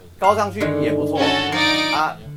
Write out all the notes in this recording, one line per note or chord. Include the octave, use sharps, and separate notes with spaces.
F5
D3 D#3 G#3
C#4 F#4 A4
F3 D#4 D5 D7